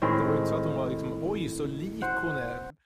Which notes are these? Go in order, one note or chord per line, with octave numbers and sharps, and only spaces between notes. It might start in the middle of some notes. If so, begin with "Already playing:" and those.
A2 D#3 G#3 C4
C5 F#5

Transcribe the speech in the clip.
Det var ju inte så att hon var liksom, oj så lik hon är.